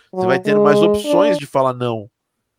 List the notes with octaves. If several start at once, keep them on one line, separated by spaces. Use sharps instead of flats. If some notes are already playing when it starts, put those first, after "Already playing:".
F#3
G#3
D4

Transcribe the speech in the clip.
você vai tendo mais opções de falar não.